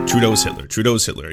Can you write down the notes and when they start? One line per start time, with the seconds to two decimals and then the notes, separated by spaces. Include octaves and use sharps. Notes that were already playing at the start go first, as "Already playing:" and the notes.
Already playing: C3 F3
0.11 G5
0.32 G#5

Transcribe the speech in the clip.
Trudeau is Hitler. Trudeau is Hitler.